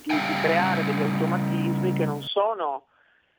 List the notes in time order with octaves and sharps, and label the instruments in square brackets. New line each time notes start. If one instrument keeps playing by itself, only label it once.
[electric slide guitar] C#3 G3 E5 F5 G5 G#5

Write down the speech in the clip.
di, di, creare degli automatismi che non sono